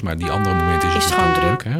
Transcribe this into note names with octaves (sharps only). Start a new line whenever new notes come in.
G4
F#4